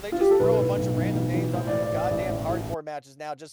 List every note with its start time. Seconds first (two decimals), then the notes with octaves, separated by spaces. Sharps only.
0.12 F4
0.21 G4
0.31 A4
0.40 B1 B4
0.59 A2
0.78 B1
0.97 B1
1.15 E3
1.34 E3
1.53 A2 C5
1.67 D5
1.73 E3
1.83 D5
1.92 A1
1.97 D5
2.10 A1
2.30 A2
2.49 A1